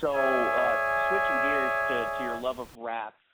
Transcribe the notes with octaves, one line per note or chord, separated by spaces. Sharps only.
G#4 C#5 D5 E5 G#5